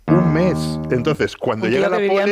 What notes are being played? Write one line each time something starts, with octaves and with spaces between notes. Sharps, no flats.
D#2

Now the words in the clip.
Un mes. Entonces, cuando Un llega tío la que vivía poli.